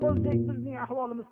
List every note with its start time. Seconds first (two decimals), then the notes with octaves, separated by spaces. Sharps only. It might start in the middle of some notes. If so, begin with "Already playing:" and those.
0.01 B2
0.09 F#2
0.17 A2
0.24 B2
0.32 A#2